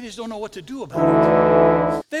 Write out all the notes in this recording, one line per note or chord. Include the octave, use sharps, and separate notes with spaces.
D2 D3 E3 D#4 E4